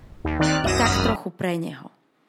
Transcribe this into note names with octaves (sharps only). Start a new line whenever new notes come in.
D#2
D#3 C4 D5 F6 F#6
C2 F#2 F#3 D#6 A#6 E7
G#1 F#2 B5 D#6 F6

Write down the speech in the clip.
i tak trochu pre neho.